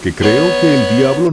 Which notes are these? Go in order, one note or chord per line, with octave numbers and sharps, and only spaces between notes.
B3 C#5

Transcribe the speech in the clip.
que creo que el diablo